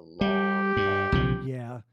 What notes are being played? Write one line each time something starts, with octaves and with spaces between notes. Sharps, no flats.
G3 G4
G2
B1 C#3 F3